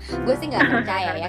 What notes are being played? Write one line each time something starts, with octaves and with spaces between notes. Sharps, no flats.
C3 E3 B3 F4
C2
C3 E3 B3 F4